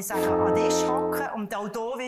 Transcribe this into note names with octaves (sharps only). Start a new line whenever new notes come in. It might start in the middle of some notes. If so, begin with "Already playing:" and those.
F2 D#4 A4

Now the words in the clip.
ich sage, an Tisch hocken und auch hier